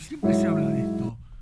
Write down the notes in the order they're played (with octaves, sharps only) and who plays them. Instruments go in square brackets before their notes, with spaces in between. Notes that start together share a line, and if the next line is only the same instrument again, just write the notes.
[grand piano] G#2 F#3 E4 C#5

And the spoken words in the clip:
Siempre se habla de esto.